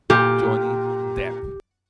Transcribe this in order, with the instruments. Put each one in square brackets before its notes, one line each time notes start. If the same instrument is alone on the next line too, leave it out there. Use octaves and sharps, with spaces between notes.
[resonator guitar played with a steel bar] A#2 [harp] G4